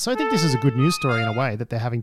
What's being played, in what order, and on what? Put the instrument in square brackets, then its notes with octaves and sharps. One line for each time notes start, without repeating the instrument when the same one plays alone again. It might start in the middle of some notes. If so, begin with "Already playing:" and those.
[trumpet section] A4
D#6
F5